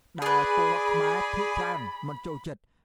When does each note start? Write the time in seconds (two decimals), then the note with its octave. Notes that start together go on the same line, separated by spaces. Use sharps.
0.22 G#4 B4 D5 G#5 B5 C6